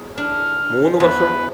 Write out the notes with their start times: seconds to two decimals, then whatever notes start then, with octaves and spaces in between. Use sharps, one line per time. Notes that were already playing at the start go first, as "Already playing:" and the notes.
0.18 D4 F6
1.00 E2 B4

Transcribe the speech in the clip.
മൂന്ന് വർഷം